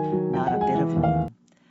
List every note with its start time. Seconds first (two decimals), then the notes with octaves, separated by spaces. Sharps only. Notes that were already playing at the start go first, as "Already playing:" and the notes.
Already playing: D#3 F#3 G#5
0.12 F#3
0.33 F3 G5
0.47 F#5
0.54 G#3
0.61 G#5
0.75 E3
0.96 D#2
1.03 F5